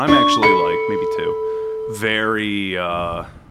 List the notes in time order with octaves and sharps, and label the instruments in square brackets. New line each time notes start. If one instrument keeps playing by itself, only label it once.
[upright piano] D4 [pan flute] C#6
[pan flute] A4 [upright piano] B5 C#7